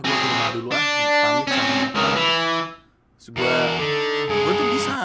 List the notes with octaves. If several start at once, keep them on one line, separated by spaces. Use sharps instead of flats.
C4 G#4
D4
C4 C#4
C#2 D#3
E3
E2 D4 E4 F#4 A#4
D3 D#4 A4
G2 G#3 G#4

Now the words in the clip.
gue ke rumah dulu ah pamit sama nyokap gitu. Terus gue gue tuh bisa